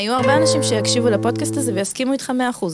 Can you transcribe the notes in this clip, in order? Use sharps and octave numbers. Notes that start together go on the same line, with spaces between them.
A2 C5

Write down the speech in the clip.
יהיו הרבה אנשים שיקשיבו לפודקאסט הזה ויסכימו איתך 100%,